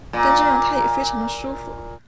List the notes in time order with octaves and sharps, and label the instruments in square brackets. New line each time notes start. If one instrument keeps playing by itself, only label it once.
[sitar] A#2